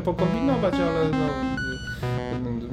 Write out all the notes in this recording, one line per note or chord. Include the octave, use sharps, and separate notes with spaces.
E3
C#4
C4
F#6
B2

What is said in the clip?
pokombinować, ale no, w